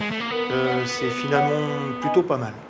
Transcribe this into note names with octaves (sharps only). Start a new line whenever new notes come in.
G#3
A3
A#3
B3 A#4
C#5 F#5
A#4
C#5 F#5
B4
D#5 G#5 B5